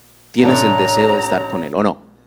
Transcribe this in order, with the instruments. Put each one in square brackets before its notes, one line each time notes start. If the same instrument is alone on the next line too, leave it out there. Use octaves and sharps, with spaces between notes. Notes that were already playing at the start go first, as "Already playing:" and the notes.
[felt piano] A1 [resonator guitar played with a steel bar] C3 D4 A4 [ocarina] C#5 [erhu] A#5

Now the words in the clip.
tienes el deseo de estar con Él, ¿o no?